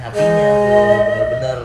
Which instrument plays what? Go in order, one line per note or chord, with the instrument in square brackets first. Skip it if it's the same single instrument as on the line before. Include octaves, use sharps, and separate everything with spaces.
[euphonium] G#3 [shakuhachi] D#5